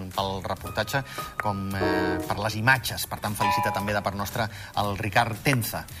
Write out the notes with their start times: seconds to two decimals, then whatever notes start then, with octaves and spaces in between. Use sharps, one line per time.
0.65 D#6
1.18 D#6
1.81 D#4 E4 F#4 A4 A#4
3.40 D5 G#5 A#5 B5